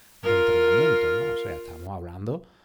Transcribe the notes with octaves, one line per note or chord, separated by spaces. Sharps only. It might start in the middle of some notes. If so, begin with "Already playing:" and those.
F4 A#4